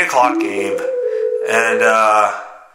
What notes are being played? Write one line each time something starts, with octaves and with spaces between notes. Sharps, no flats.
D4
E4
G4
B4
C5
B4
A4
B4
A4
B4
A4
B4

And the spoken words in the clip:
o'clock game, and uh,